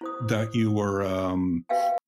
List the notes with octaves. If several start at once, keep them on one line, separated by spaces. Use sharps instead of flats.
E4 C5 D#6
F#4 B4 E5 F5 G5 G#5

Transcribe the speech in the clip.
that you were um,